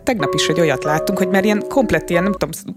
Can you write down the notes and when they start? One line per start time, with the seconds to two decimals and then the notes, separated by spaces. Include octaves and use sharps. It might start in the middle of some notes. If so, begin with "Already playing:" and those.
0.19 F#4 C#5 C#6
0.52 C#5
0.85 C#5 D#5 D#6
1.16 F#4
1.49 D#4
1.81 D#4
2.13 C#5 C#6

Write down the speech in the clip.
tegnap is egy olyat láttunk, hogy már ilyen komplet ilyen, nem tudom,